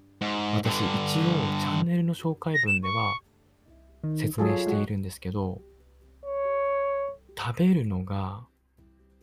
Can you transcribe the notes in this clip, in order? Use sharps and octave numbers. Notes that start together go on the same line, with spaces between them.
G#2
G2 D3
A#6
E7
C#6
D#3
F#3 F4 G#4 A4
G#3 F#4
C#5